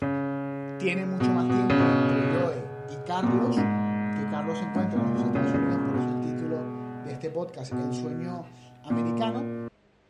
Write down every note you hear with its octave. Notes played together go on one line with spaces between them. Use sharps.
C#3
B2
B2
C#3
B2
A#2
B2
G#2
G#2
A#2
B2
C#3
C#3
B2
B2
A#2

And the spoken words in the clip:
tiene mucho más tiempo entre Joe y Carlos, que Carlos se encuentra en los Estados Unidos, por eso el título de este podcast, El sueño americano